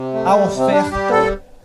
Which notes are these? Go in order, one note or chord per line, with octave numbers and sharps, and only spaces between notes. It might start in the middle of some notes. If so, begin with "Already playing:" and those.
Already playing: C3
A3
G3
C3
C4
G3 D4
G3 G4
A#2 A4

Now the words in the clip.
à oferta